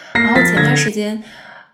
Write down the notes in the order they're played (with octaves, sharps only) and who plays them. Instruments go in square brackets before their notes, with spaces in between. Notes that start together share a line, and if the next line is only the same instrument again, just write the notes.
[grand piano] A#3 A#6 C7
F3 A6 B6
D3 G#6 A#6